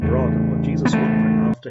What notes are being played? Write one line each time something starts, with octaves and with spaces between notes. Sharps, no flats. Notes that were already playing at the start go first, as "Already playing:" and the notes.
Already playing: E2 C#3 A3
B3
A3